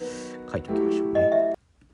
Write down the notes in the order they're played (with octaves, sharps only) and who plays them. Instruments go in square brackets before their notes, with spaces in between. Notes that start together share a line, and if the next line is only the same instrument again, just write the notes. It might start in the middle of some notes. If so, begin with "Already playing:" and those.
Already playing: [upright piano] D#3 F#3 B3 F#4
F#3 A3 E4 G4
[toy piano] D#5
E5